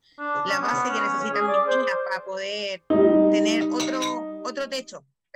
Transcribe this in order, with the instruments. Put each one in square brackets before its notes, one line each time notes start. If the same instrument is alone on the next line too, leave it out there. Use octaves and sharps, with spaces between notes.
[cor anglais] D4
C#4
B3
C#4
C#4
G#4
D5
C5
[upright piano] G3 D#4